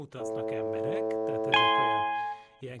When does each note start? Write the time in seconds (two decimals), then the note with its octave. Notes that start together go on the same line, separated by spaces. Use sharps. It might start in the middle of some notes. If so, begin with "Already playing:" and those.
0.20 A2
1.54 G#5 C6